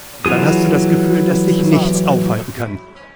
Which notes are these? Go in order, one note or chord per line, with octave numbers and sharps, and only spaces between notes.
E3 F#3 F4 G#4 D#6